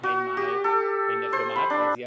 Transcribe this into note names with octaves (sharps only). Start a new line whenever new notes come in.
F#4
G4
A4
C5
B5
D4